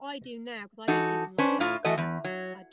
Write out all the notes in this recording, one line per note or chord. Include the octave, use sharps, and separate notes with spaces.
E3 D#4 F#4 A4
C#4 D4 B4 C5
A2 F4
E3 A3 F#4 D#5
E2
F#3